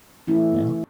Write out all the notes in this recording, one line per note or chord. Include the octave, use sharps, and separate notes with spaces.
E3 A3 C#4 E4